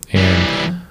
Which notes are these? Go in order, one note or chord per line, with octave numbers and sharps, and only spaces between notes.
E3 G3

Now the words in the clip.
And